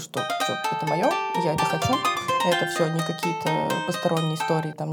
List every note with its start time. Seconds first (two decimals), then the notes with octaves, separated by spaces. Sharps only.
0.17 D#5 G5
0.30 F5
0.40 D#5 G5
0.64 A4
0.87 A4
1.03 G5
1.11 G4 A5
1.34 A#4
1.58 G4 A5
1.70 G5
1.82 D5 F5
1.93 C6
2.05 F4 D#6
2.17 D6
2.28 C5 C6
2.40 A#5
2.52 F4 G5
2.76 D#5
2.99 D#5
3.23 A4
3.46 D#4
3.70 C5
3.94 D#5
4.17 D#5
4.40 A4 G5